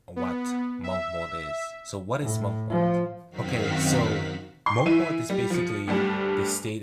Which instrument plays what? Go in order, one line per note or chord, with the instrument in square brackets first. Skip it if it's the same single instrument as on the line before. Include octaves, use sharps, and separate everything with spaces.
[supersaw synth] B3
E5
[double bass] A2
F3
[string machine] F#2 D#3 C4 F#4 F5 B6
[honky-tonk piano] C6 C#6 C7
E3 E4 E5 D#7
G3
F3 C#7
D2 G2 G3 A5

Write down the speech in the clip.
what monk mode is. So, what is monk mode? Okay, so monk mode is basically the state